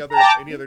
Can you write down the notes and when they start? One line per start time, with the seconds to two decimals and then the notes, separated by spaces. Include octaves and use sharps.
0.10 A#5
0.13 A5
0.17 G5
0.20 D6